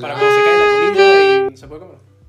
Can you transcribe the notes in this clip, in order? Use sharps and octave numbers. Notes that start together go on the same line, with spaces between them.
G#4
G4